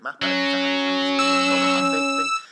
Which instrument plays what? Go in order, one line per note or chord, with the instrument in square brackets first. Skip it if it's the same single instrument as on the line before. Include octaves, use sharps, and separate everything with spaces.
[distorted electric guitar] F#3 [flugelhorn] C#4
[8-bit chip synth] E6